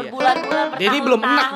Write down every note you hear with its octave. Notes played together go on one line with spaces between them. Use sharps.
D4
F4
E4
A4
D#4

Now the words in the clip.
berbulan-bulan Dia ini belum enak bertahun-tahun.